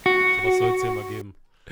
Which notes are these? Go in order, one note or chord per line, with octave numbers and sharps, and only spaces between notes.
F#4